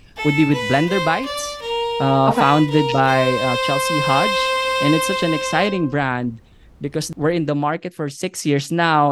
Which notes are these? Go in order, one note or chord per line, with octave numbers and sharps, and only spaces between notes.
A4
B4
C5
D5
A#4
B4
A#4
C5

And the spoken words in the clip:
would be with Blender Bites, uh, okay. founded by uh, Chelsea Hodge. And it's such an exciting brand because we're in the market for six years now.